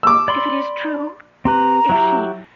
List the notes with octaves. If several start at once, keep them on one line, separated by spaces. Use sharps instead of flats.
D6 E6
D5 B5 C6
C4 G4 B4 A#5
F#3 E4 G4